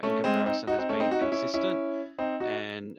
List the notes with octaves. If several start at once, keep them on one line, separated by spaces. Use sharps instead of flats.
A3 C#4
G#3 C4
C4 D#4
D#4 F#4
C4 D#4
A3 C#4
C4 D#4
D#4 F#4
C#4 E4
C#4 E4
C#4 E4
C4 D#4
D#4 F#4